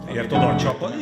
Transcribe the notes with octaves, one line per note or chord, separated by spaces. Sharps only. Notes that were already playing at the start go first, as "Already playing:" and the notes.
Already playing: B1
F1 F2 D3 F#5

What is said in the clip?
ért oda a csapat.